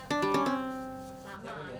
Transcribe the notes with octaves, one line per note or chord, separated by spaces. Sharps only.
D4
G3
C#4
C4